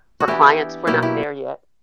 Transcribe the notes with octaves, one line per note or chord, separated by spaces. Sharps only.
F#4
E3 B3 D4 E4 G4
B2 F#3 A#3 E4 G4
E4 G4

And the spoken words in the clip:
for clients. We're not there yet,